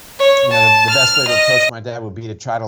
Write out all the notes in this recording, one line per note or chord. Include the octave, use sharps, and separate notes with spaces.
C#5
A5
F6
D#5